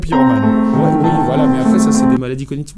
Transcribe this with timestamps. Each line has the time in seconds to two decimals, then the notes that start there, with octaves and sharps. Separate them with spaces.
0.12 C4 A#5
0.42 A3
0.73 D#3
1.03 D#3 A5
1.34 C4
1.65 A3
1.95 C4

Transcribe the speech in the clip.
pyromane. Ouais, oui, voilà, mais après, ça, c'est des maladies cognitives.